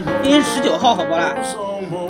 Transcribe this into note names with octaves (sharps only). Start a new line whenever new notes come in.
G#2 C#4
D4
F3 A#3
C#4
G#2
C#4
F3 A#3 C#4
C4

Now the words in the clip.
今天十九号，好不啦？